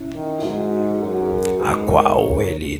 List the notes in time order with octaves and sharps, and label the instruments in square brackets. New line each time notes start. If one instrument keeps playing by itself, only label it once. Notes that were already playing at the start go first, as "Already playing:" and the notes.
Already playing: [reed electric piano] C#4 E4
[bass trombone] D#3
[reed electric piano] E4
[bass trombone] G#2 [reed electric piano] D#4 F#4
[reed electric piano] G#4
[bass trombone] F#2 [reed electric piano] F#4 A#4
[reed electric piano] G#4
F#4 A#4
[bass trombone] G#2 [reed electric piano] G#4 B4
[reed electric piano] A#4 C#5
[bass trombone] C#3 [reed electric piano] A#4 C#5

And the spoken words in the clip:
a qual ele